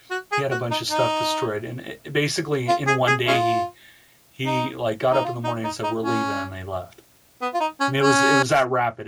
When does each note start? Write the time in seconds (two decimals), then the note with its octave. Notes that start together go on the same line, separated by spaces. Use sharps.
0.11 F#4
0.32 G#4
0.51 F#4
0.71 D#4
0.90 D#4
2.68 F4
2.87 G#4
3.07 G#4
3.27 G#3 C#4 F4
4.46 D#4
5.12 D#4
5.25 F4
5.44 D#4
5.64 D#4
5.83 D#4
6.03 C#4
7.41 B3
7.54 F4
7.60 D#4
7.80 C#4
8.00 C#4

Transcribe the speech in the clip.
he had a bunch of stuff destroyed. And it, basically, in one day, he he like got up in the morning and said, "We're leaving," and they left. I mean, it was it was that rapid.